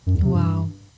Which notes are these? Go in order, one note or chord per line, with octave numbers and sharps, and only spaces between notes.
F#2
E2
C3
G2